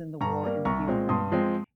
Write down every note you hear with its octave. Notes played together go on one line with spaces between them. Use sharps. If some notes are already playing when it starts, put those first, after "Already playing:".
G2 A#5 C#6
G3 A#3
C2 A#5 C#6
A#2 G#3 C4
G2 C6 D#6
F3 G#3 C4